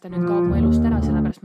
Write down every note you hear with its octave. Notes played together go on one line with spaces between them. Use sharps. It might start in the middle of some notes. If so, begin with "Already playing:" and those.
F3
D#2
D2